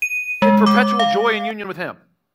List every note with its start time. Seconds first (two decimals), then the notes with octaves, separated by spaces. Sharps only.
0.02 D#7
0.42 G#3
0.66 D6
0.99 F5